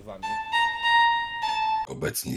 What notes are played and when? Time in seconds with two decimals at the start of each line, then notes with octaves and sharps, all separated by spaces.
0.23 A5
0.52 A#5
0.83 A#5
1.42 A5